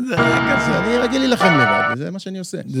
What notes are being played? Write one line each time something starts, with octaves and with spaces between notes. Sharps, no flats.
C#2 A#3 E4 F6
D5 E5 F#5 A#5 F#6 C#7